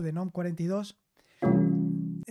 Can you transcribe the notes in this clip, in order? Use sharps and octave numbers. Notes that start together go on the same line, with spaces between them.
C3 E3 G3 A3 C#4 F4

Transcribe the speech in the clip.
de NOM 42,